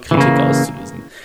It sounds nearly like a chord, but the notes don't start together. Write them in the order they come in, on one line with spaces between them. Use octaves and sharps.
E3 A2 C#3 A#3